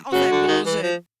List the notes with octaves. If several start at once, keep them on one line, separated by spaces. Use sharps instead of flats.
C#3 F#4
D3
D#3
E3
F3